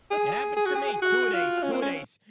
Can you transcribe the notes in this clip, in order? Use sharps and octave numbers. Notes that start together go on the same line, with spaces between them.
G#4
G#4
F#4
G#4
F#4
F4
C#4
C4
C#4